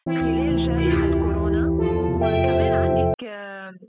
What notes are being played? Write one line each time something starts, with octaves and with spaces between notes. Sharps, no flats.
E3 C4 E4
D2
E3
C3
D2
D2 E4
F4
F2 E4 G4
E3
E3
F2
F2
F2
F3 F4 A4
E2
C3
E2 E5 G5
E2
C5 E5
C3